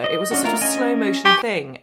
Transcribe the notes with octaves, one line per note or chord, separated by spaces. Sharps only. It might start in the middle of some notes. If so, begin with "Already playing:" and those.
D#5
C#4 D4 F#4
A3 F4 A#4
C#4 D#5 G#5
G4 G#5 C#6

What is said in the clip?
It was a sort of slow motion thing.